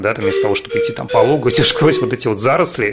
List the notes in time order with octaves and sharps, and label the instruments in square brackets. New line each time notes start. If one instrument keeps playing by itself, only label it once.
[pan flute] A#4
G4
A#4
B4
A#4
B4
A#4
G4
F#4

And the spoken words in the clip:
да, там вместо того, чтобы идти там по лугу, идешь сквозь вот эти вот заросли,